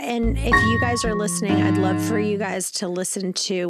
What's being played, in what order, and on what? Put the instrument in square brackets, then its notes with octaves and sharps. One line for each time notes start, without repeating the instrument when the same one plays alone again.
[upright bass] A1
[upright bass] D1 F2 [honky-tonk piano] C#6 A#6
[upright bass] F3
[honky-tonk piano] G#2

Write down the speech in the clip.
And if you guys are listening, I'd love for you guys to listen to.